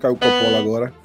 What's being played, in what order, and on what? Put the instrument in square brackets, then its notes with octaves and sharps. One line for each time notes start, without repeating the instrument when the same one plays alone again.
[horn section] B3